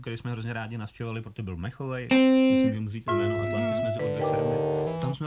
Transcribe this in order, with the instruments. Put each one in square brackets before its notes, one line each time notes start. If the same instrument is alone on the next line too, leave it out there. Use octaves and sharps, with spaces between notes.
[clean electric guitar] C4
[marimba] G#2 F4 [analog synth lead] E5
[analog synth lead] D3 [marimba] B4
[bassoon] D#2 [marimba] B4 G5 D6
[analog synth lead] E3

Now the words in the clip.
který jsme hrozně rádi navštěvovali, protože byl Mechovej, myslím, že mu říct jméno Atlantis mm-hmm. mezi Udbexerami. Tam jsme